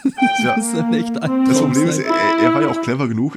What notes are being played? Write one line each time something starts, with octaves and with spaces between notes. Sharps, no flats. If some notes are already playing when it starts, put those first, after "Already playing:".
G5
A#3
C4
E4